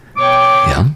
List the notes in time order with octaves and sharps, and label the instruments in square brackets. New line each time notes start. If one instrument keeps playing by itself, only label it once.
[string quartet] B2 C#5 G5 [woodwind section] D6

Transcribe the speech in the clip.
Ja.